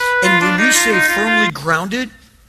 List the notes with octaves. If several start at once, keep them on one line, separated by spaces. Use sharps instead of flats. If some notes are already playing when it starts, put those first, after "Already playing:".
Already playing: B4
F4
D4
D#4
F4
D#4
F4
F4